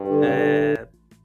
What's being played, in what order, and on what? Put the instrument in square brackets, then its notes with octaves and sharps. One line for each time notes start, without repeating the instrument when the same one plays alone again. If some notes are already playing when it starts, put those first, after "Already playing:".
Already playing: [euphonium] G2
[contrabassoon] D3
C#3
D3